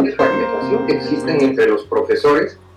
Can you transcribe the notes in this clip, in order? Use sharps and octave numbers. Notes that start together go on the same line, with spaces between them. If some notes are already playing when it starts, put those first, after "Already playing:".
A#3 C5
A#3
C3
C3
A#3
C3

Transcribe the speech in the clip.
fragmentación que existe entre los profesores